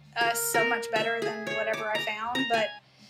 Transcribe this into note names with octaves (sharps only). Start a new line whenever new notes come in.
A#4
A#4
E5
G#4
C#5
D6
A#5
A#5
G#5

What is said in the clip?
us so much better than whatever I found, but